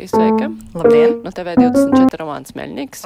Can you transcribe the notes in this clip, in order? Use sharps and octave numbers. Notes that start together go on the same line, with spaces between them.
A3
A#3
B3
C#4
C4